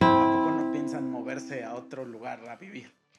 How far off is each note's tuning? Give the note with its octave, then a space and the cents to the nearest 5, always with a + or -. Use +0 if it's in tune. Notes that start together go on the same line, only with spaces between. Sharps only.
C4 +0 E4 -15